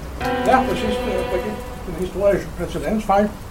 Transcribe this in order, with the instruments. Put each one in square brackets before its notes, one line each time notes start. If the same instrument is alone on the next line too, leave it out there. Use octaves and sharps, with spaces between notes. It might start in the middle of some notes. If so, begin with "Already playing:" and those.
[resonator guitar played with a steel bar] B2 C4 [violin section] B3